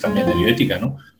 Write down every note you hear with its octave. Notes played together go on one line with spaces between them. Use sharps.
G#3
C4
F4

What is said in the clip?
también de bioética, ¿no?